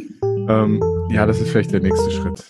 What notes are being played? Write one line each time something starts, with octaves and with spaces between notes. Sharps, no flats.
A2 G4
G3
A2
E3
F2 A4
F2
F3
C3
E3
E3
G3
E2
A4
G3 A#4
G3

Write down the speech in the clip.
Ähm, ja, das ist vielleicht der nächste Schritt.